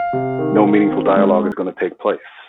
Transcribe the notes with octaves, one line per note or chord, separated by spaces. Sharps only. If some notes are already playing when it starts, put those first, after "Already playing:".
Already playing: F5
C3
D#3
D#3
C4
G#3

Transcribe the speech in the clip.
no meaningful dialogue is going to take place.